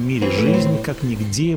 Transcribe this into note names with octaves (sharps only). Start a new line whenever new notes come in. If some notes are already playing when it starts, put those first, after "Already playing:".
E3 C4
A3
A2
C4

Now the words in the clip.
мире жизни, как нигде